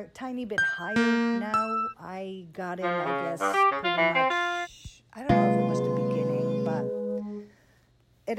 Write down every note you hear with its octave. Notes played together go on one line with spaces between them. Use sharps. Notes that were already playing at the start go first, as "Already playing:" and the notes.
G6
A#3
E6
F3
C#3
G2
G4
C#3
F4
E3
C4
F4
C3 F#3 G#3 A#3 F4 B4